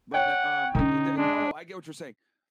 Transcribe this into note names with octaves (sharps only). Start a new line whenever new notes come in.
C#5 F#5 G5
D3 C#4 D#4
G#3 D4